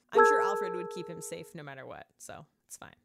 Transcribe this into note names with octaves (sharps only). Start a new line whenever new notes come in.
G#4 A#4 A5 E6 G#6